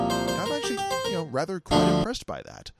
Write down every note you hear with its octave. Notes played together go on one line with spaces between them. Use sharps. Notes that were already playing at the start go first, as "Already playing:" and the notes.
Already playing: C2 A#2 F3 A#3
C5
C5
A#4
G4
G4
C5
A#4
D2 D3 F3 D4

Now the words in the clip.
I'm actually, you know, rather quite impressed by that.